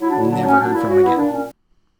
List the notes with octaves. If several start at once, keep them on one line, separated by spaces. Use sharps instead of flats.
F#3 E4
D4
D3 E4
F#3 D4
F#3 C#4
F#3 D4
A#2 E4
C#3 F#4
B3 E4
A#2 D4
A#2 C#4